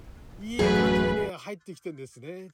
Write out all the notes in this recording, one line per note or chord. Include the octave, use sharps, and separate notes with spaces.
A1 F#2 F#3 A3 G#4 B4